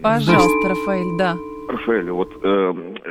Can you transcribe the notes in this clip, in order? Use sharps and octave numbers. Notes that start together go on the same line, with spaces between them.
D4 D#4 A4 B5 C6 D7